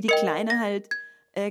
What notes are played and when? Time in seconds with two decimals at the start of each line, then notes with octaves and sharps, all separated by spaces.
0.08 A#4 D#5 G5 C#7
0.50 A#6
0.91 G#6